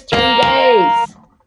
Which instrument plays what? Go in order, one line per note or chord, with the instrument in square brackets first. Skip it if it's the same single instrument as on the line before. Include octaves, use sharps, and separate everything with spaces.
[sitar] A#3